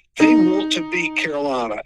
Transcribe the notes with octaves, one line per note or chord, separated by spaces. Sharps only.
D#4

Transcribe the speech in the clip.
They want to beat Carolina.